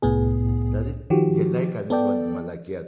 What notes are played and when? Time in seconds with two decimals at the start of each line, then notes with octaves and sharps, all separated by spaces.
0.02 C2 A2 B3 G#4
1.10 D#3 F3 F#4 G4
1.90 B3 A4 D5 G5